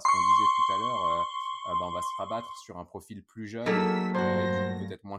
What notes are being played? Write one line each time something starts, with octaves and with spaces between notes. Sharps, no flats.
C6 C#6
F#3 A3 A#3 D#4 G#4 A4 E6 B6
G2 A#2 F#4 C5 A#6